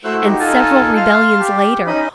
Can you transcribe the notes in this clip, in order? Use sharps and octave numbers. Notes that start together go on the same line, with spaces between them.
A3 E4 F#4 C5 E6 F#6
D#4 F#4 G4
D#4 F4 A4 G#5 A5
F5 A5 C6 F6
G4
C#4 D#4 D#5 B5